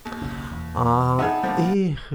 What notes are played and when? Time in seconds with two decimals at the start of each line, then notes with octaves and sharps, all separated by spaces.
0.05 D#2
0.22 F#1 B1 C#3
0.51 E1 E2
1.19 B3 D4 D#4 G#4 E5
1.43 A#2 D3 F3 G3